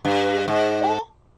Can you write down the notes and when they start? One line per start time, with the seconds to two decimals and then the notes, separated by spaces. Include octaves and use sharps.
0.05 G2
0.48 G#2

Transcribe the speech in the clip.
Eh, o,